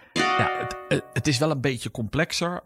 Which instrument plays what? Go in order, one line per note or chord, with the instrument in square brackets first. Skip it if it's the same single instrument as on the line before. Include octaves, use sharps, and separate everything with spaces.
[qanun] F#4 D5 D#5 F5